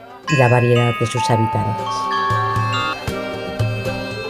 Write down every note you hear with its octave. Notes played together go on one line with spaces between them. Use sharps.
C6 G#6 A#6 B6 D#7 E7
D#6 C#7 F7 F#7
A5
C#6
C#6 D6 G#6 A6
D#6 F6 C7 F7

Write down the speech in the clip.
y la variedad de sus habitantes.